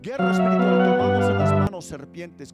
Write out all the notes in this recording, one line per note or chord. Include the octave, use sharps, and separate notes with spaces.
F#3 F5
E5
B3 F5
F#5
G2 F#5
F5
D3 E5